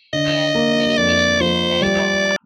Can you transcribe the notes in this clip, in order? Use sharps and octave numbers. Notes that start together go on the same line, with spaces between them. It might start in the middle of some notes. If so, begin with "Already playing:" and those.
D3 D#5
A#3
F2 D5
F3 C5
G3 D5